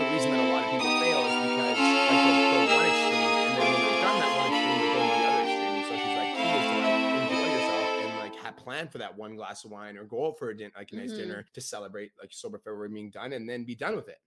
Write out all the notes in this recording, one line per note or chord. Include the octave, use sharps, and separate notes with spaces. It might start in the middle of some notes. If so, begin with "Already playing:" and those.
Already playing: C4 E4 A4
B3 D#4 G4 D#6
F6
C#4 F4 A4
A#3 D#4 G#4 E6
D#6
A3 C4 F4 G#4 D6
C6
A#3 D4 F4 A4 B5
G#5
D4 G4 G5
F#5
A3 C4 E4 F5
E5
C4 E4 A4 D#5